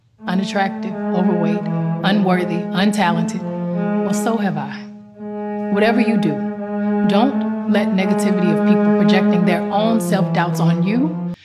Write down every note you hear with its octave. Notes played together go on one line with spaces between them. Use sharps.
A3
G#3
E3
F3
G#3
A3
F3
G#3
G#3
G#3
A3
A3
G#3
G#3
F3
E3
E3
F3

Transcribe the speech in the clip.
unattractive, overweight, unworthy, untalented, well, so have I. Whatever you do, don't let negativity of people projecting their own self doubts on you